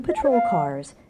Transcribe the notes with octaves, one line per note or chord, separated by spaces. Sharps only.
D#5
A5
C#5
F5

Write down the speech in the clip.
patrol cars,